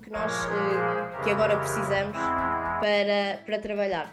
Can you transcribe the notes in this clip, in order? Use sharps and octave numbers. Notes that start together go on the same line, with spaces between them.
A#2 F3 G#3 A#4 C#5
G#4 C5
F2 C#3 E3 G#3 G4 A#4
E2 E3 G#3 C4 E4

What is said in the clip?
que nós eh, que agora precisamos para, para trabalhar.